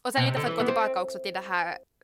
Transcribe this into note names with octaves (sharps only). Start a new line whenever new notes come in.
B2
C3
D3
E3
B3
C4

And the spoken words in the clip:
Och sen lite för att gå tillbaka också till det här